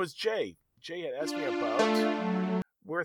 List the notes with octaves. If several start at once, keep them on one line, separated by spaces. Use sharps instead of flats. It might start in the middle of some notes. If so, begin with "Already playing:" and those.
D4 F4
A3
F#3